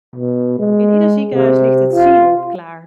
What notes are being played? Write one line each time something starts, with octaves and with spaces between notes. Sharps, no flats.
B2
G#3
C3
F4